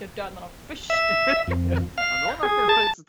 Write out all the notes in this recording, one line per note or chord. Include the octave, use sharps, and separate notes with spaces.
E5
F2
F5
G#4
A5